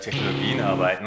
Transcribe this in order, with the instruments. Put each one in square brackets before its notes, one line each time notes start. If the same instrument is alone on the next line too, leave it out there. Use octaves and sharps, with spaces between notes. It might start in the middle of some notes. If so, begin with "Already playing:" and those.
[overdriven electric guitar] C#3 F3